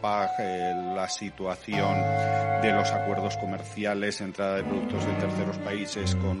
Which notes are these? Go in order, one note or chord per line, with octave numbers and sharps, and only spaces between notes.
F#5
G#2 D#3 A3 C#4 F5 F#5
D2 G#3 B3
G2 D#3 F#3 D4
D4
F#2 C4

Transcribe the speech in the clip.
PAC, eh, la situación de los acuerdos comerciales, entrada de productos de terceros países con